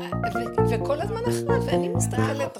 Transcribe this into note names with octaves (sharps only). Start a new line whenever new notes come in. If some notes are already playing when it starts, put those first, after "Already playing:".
Already playing: F3
A#1 D#5
F5
A#2 F5
D#5
A#1 A4
F3
A#1
A#2
A#1 A#4
F3
A1
A2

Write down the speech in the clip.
ו- וכל הזמן אחריו, ואני מסתכלת,